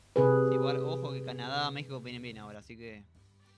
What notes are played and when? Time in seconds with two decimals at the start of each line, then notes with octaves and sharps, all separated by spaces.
0.16 C3 G#4 B4